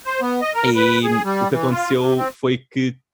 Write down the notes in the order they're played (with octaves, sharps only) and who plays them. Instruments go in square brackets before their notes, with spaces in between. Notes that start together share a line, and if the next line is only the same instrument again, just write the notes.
[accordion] C5
B3
D#5
A#4
B4
G#4
G3
E3
F4
C3
C4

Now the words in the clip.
E o que aconteceu foi que,